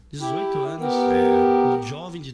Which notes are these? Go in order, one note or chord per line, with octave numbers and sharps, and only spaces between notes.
E4 G4
B3 G4 A#4